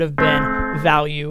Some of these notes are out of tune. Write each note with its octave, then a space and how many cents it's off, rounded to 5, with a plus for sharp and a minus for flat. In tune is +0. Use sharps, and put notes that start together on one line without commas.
A3 -40 C4 +0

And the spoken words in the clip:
have been value